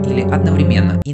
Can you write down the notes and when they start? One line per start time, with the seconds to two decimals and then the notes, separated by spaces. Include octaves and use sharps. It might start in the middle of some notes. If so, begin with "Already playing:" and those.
Already playing: F#2 C#3 G3
0.47 F3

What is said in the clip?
или одновременно и